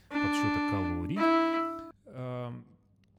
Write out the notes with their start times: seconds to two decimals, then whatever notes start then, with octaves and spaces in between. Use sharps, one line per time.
0.11 D4
1.17 E4